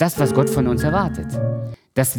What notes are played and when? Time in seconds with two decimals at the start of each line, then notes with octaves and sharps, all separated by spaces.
0.16 C#3 A3 A#3 G4 A4 G#5
0.57 D#2 B2
0.79 F6 G#6
1.32 A#2 C#5 D5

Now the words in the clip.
das, was Gott von uns erwartet. Dass